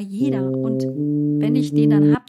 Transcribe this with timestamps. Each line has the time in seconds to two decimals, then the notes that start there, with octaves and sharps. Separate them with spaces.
0.21 C3
0.96 D3
1.72 D3